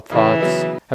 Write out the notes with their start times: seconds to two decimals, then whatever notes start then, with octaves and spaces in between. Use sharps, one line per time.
0.12 C#3 E3
0.40 F#3 B3 E4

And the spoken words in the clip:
thoughts, I